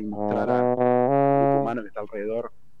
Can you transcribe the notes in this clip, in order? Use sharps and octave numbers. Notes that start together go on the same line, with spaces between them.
G#2
B2
B2
C#3